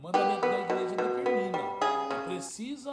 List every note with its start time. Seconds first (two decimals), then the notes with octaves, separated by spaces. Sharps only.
0.14 B3 G4
0.43 B3
0.70 B2
0.98 B2
1.26 B3
1.54 G3
1.81 C#3 G#4
2.11 C#3